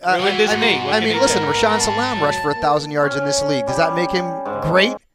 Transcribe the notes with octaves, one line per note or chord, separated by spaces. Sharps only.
E3 F#4
G#2
B3 A#4
A5
F#3
A#3
C#4
G3
G#2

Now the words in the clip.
Uh, Ruined I, his I knee. mean, I mean, listen, do? Rashaan Salaam rushed for a thousand yards in this league. Does that make him great?